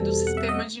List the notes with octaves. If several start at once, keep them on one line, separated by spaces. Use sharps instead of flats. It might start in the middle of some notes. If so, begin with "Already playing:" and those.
Already playing: E2 B2 G3 C4 A4
F#5
E5
D#5